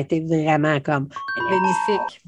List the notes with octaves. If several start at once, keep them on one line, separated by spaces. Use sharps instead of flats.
C#6
G6
B5
A#5
A5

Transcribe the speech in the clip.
été vraiment comme bénéfique.